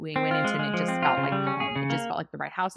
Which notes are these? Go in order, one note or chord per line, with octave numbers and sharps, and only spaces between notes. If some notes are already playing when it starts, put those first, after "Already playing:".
C4
F4
G#3
G#3
F3
C4
F4
C#3
G3
C#4
G#4
C#3
A#3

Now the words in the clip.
We went into and it just felt like home. It just felt like the right house.